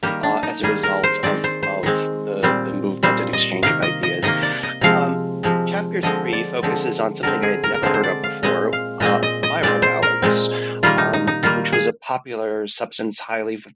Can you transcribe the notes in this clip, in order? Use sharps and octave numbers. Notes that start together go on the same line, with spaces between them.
D#3 G3 A#3 G4
D4
D#4
D#3 G3 A#3 G#4
A#4
C5
D#3 G#3 C4 D5
C5
C5
D#3 G#3 C4
A#2 G3 C4
A#2 G3 C4 C5
D#5
C3 D#3 A#3 F5
D#5
D#5
C3 D#3 A#3 D#5
D5
D#5
C3 F3 G#3 C4 F5
C3 F3 G#3 C4
D3 F3 G#3 C4 D#5
D5
D3 F3 G#3 C4
D3 G#3 C4 A#4
G#4
A#4
A#4
D3 G#3 C4 C5
C5
D5
F5
A#2 G#3 C4 D#5
F5
A#2 G#3 C4 D#5
D#5
D#5
A#2 G#3 C4 D5
C5
A#4
A#2 G#3 C4
D#3 G3 A#3 F4
D#4
D#4
D#4
D#3 G3 A#3 F4
G#4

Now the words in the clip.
uh, as a result of of the the movement and exchange of ideas. Um, chapter three focuses on something I had never heard of before, uh, myrobalans, um, which was a popular substance highly